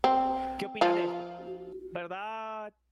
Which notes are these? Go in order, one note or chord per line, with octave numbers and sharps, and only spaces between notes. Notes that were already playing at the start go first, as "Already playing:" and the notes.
C4
F3 F4